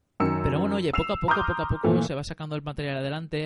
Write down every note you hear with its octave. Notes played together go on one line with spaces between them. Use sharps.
F#2 D#3 E6 C#7
E6 C7 E7 F7
A#5 C6 D6 D#6 F6 G6
A#2 E3 A3